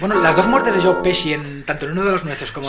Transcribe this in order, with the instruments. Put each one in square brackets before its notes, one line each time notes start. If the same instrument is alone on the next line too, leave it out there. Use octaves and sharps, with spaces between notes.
[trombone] F2 [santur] A4 C#5 A5 [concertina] A#4